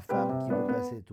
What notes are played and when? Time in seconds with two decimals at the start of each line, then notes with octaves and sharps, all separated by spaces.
0.09 G3 C4 G4 B4
0.29 C3
0.49 G3 B3 D4
0.69 B3